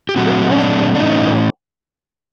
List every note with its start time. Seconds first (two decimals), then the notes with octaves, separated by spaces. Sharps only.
0.09 G4
0.16 A#2 F#3 A3 C4 F#4
0.51 C#4
0.58 D4
0.95 D4
1.00 A2 E3 A3 C#4 D#4